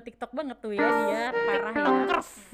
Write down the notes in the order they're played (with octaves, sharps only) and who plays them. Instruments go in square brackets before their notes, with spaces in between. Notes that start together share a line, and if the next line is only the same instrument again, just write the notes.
[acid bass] D4 [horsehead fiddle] A#4
[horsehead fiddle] A#4
[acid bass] D4
[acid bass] C4 [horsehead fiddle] G4